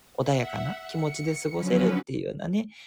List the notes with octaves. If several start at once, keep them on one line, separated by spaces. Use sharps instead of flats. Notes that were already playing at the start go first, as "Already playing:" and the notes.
E5 F#5
C#7
D3 F3 F#3 C#4 B4